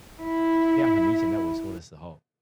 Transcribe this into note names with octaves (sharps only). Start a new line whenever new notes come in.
E4